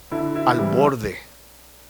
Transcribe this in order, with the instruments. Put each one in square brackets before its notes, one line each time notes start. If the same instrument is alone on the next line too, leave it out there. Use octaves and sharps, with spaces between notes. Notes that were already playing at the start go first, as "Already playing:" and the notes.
[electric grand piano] D3 [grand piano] E4
[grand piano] E4
[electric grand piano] C3 E3 [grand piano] G3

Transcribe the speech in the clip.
al borde